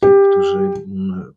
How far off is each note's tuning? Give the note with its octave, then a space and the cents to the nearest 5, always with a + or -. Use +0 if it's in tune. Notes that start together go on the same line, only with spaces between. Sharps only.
G4 +15